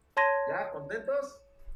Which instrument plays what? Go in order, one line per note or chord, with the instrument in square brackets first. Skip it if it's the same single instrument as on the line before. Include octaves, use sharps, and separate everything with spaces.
[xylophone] C#5 A5 C6 G#6 A#6 D#7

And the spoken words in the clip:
¿Ya? ¿Contentos?